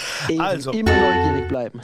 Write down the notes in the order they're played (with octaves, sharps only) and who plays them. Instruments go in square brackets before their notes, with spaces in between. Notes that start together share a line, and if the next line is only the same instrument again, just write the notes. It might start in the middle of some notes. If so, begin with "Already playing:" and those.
[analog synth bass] F2 [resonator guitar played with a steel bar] F#4 A4